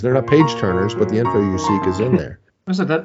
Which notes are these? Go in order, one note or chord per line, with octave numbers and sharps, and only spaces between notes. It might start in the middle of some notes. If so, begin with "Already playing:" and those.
A#2
C6
A#3 A#5 C#6
A#2
F#3
F#2 A#5 C#6
D#3
A#5
A5 C6
F#2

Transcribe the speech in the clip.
They're not page turners, but the info you seek is in there." Was it that